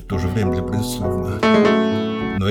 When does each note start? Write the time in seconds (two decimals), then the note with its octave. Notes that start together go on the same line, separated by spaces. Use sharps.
0.12 B2
0.43 G#3 B3 F#4
0.72 B2
1.01 G#3 B3 F#4
1.32 A2
1.43 A3
1.54 G#3
1.62 F#3 A3 C#4 F#4
1.91 A2
2.21 F#3 C#4 F#4